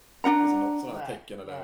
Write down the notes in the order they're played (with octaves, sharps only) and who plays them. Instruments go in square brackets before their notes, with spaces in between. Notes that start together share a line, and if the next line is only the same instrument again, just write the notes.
[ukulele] D4 D#4 F#5 A#5